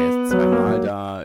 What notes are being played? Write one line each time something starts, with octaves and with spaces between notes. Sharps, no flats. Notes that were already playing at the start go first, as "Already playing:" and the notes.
Already playing: B3 B4
F#3 B3 B4
A#3 A#4